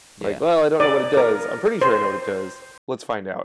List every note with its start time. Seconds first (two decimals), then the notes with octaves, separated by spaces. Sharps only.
0.80 D5
1.17 A#4
1.82 C5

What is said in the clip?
Like, Yeah. well, I don't know what it does. I'm pretty sure I know what it does. Let's find out.